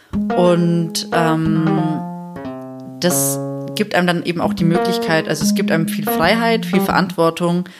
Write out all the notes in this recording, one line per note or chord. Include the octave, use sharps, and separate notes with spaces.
G#3
A#3
G#3
A#3
G#3
F3
G3
F3
C#3
C3
C#3
G#3
G3
A#3
G#3
G#3
A#3
F3
G3
F3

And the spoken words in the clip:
Und ähm, das gibt einem dann eben auch die Möglichkeit, also es gibt einem viel Freiheit, viel Verantwortung,